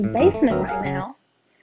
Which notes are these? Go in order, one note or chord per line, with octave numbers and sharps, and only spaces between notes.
A2
F#2 E3 D#4 D#5
A3
D2 F#3 B3 C4 A#4 E5
G#4 A#4 F5 F#5 G#5
C#3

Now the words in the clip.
basement right now